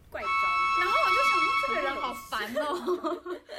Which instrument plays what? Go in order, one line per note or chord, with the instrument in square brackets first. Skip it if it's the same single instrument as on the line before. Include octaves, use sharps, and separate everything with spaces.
[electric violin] C#6 E6